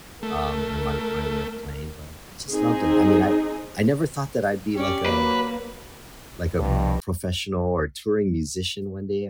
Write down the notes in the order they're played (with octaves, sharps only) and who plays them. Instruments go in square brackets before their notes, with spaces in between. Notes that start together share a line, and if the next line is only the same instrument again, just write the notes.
[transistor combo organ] A3 [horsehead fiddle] A#4
[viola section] C4 D#4 G#4
[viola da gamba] C#4 D5 [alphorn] G4
[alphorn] F#3 [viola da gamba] A#3 [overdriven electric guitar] B4
[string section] C2 B2 F3 [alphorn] G2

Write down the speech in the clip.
um, and my my way of playing. But I just loved it. I mean, I I never thought that I'd be like a like a professional or touring musician one day.